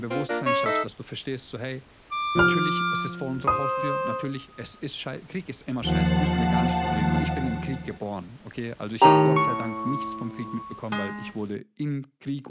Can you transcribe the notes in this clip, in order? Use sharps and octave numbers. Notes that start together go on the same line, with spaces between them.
B3 C4 F4
A#3 D4 F4 A#4
C#4 C#5
D#4 A4 D#5 E5
D6
F3 F6
C5 D#6
D#2 F3 F#5 A5 F#6 C7
A2 D#3 G4 C#5 A#5
C#6
G#3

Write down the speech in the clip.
Bewusstsein schaffst, dass du verstehst, so hey, natürlich, es ist vor unserer Haustür, natürlich, es ist scheiße, Krieg ist immer scheiße, müssen wir gar nicht drüber reden. So, ich bin im Krieg geboren, okay? Also ich habe Gott sei Dank nichts vom Krieg mitbekommen, weil ich wurde im Krieg